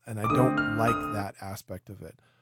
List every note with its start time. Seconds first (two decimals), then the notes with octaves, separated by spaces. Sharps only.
0.24 D6
0.30 D3 A3 C4 D#6
0.57 F6
0.88 D#6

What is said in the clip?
and I don't like that aspect of it.